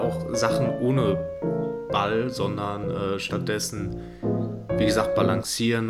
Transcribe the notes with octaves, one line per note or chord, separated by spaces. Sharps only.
E2 C5
C#5
C#3 E3 A3
D5
E2 C#5
C#3 E3 A3 A#4
F1 C5
F2 C3
F1 B4
F2 C3
A#1
A2 F3 G#3 B3
A#1 C#5
C#5
A2 F3 G#3 B3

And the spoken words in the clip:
auch Sachen ohne Ball, sondern äh, stattdessen, wie gesagt, balancieren